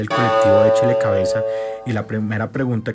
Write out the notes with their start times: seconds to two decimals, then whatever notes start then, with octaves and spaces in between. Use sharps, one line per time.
0.10 A2 C#5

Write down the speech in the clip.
el colectivo Échele Cabeza y la primera pregunta